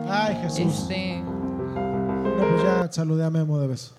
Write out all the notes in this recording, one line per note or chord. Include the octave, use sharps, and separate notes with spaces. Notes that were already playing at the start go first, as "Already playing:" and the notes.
Already playing: D#3 A#3 F5
A#3
A#1 G#5
D#3
G#2
F2
F2
F2
C2
C4
C3
C2 F5
C2
C2
G#3 C5
G#3 A#4
C5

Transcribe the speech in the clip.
Ay, Jesús. Este, No, pues ya saludé a Memo de beso.